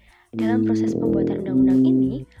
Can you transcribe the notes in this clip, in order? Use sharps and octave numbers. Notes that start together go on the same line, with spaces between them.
A2
E1
C3